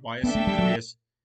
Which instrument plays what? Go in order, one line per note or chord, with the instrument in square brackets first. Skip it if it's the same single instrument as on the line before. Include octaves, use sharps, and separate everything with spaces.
[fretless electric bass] B3 [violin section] D4 A4 E5 G5
[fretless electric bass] A3
G3
F#3